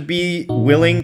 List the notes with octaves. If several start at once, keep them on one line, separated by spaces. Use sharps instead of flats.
F3
A#2 D#4 F#4
A#2